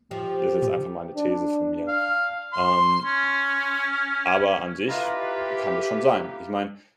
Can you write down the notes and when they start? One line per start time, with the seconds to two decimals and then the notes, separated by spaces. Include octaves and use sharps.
0.11 F3 G4
1.16 D4
1.88 F5
2.53 C6
3.05 C#4
4.88 E4 F4 G4 A4 B4 D#5 A#5